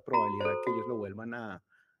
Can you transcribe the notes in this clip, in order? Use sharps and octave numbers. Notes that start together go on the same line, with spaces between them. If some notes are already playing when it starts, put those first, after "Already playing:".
F#4 A#5
A4 C5
F#4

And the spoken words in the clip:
probabilidad que ellos lo vuelvan a,